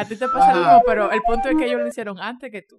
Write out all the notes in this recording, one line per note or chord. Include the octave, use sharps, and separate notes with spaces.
E6
G5
F4
F5
B4
F4
B5
F5
G5
D#4
D5
D5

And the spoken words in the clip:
a ti te pasa lo Ajá. mismo, pero el punto es que ellos lo hicieron antes que tú.